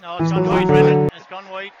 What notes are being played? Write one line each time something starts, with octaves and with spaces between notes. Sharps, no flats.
E3
F#3
F#3
D3